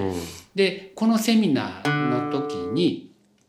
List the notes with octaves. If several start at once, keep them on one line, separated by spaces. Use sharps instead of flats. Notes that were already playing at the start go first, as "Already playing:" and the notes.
D3